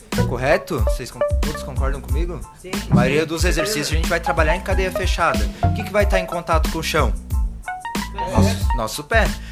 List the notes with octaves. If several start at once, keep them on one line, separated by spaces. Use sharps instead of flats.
A#1 A#2 F#3 B4
C#5
D5
D5
D5
D2 C3 E3 G3
D#5
G#5
A5
G#5
D#5
E5
G1 F#2 D#3 F#3 F5
F#5
F5
E5
E5
F#5
A#5
B5
A#5
G#1 F#2 D#3 G3 A5
A#5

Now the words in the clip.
Correto? Vocês todos concordam comigo? Sim. A maioria sim, dos exercícios a gente vai trabalhar em cadeia fechada. O que, que vai estar em contato com o chão? É. Nosso, nosso pé.